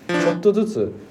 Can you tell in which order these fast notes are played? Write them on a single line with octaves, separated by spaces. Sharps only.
F3 D4 E3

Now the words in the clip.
ちょっとずつ